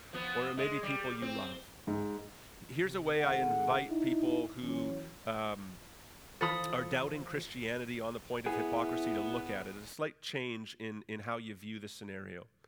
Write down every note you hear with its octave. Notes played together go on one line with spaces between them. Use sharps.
F3 B3
G#3
G3
C4
G#2
C3
G#1 G#4 A4 F#5
D#4 E4
E3 F#3 C#4
E3 F4 A4 C5 B5 D#6
B3 E4 G#4